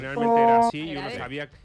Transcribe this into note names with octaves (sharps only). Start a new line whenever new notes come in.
A#3